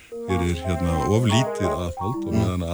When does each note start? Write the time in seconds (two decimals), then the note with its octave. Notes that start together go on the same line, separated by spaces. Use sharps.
0.11 A#3 A#4
0.28 F5 G#5 C#6
0.45 C4 G#4
0.62 E5 G5
0.79 C5
0.96 G5 C6
1.13 G#3 C5
1.29 E5 G5 A#5 C#6
1.46 A#4
1.63 C#5 E5 G5 C6
1.80 C5
1.97 G5 A#5 C#6
2.14 G3 E4
2.31 G#4 E5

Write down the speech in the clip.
fyrir hérna oflítið aðhald og meðan mm.